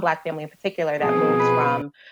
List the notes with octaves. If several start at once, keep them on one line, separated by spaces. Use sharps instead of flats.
B2 F3 C4 G#4
B4